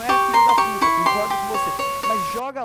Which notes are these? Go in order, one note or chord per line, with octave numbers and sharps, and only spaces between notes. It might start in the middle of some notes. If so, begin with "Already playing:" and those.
G4 C#6
A#4 C6
C6
G4 C#6
E4 C#6
G4 C6
G4
C#5
C#5
C#5